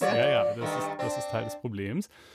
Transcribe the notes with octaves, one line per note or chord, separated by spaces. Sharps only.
F3 C#5 D5
G2 D#3 A3
C4 D4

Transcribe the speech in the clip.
Ja. ja, ja, das ist, das ist Teil des Problems.